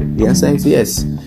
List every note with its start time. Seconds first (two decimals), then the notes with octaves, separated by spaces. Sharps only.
0.25 F#3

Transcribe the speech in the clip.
The answer is yes.